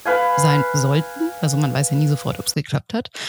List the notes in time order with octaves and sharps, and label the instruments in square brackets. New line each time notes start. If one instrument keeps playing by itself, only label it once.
[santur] B4 F5 G#5